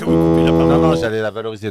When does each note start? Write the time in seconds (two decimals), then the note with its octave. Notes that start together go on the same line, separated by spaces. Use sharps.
0.06 E2